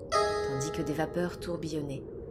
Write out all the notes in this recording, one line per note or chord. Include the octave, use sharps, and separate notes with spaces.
G#4 D#5 E5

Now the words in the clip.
tandis que des vapeurs tourbillonnaient